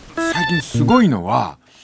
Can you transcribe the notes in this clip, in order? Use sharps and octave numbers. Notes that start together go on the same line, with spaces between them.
E4
A5
A#2
F6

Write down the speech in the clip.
最近すごいのは、